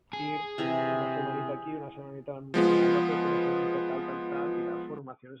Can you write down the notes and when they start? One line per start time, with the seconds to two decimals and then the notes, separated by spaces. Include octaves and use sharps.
0.13 G#4
0.58 C3 E3 A#5
2.54 F3 G#3 B3 F4